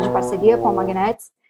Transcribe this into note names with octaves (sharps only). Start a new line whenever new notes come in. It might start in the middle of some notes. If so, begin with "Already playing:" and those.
Already playing: B2
A#2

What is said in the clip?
de parceria com a Magnets.